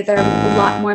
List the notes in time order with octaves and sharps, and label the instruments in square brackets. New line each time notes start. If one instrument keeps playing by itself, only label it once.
[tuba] A1 [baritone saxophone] G#2